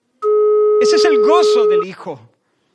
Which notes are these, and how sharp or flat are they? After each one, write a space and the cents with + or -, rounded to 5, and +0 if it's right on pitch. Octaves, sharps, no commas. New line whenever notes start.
G#4 +30